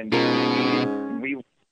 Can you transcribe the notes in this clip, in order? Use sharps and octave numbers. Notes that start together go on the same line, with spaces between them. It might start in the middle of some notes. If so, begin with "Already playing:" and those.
G#2 B2 C#4 F4 A#4